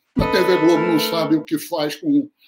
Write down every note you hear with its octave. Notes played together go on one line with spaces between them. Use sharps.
C#4 A4 B4 D#5
A3 A#4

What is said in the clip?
Na TV Globo não sabe o que faz com